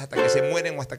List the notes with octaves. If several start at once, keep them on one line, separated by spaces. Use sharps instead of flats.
F#4 A4 C5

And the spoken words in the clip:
hasta que se mueren o hasta